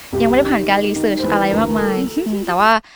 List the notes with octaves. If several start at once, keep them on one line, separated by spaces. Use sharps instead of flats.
C2 G4
D#3
D#3
D#3
C5
E3 B4
D2 A#4
A4